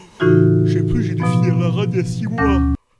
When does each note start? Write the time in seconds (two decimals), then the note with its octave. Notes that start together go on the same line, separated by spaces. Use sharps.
0.20 A2 C#3 E3 D#4 F4 F#4
1.20 B2 F3 B3
2.38 D2 C#4 D6 G6 A#6